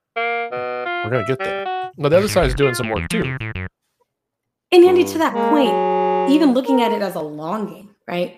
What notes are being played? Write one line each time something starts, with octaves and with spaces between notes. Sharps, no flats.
A#3
B2
F4
E5
G3
F#4
A2
G#2
G1
F4
A2
E2
F3
C3
A2
F#2
G2
G#3 A#3
F#3 G#4
A#4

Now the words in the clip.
like we're going to get there. Now, the other side is doing some work too. And Andy, to that point, even looking at it as a longing, right?